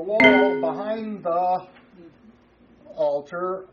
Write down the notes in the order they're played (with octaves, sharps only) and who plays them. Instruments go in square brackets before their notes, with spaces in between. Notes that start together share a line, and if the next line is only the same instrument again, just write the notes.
[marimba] C4 G#4